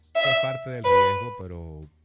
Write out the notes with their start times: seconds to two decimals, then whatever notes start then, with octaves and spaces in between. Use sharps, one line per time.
0.15 E5
0.84 B4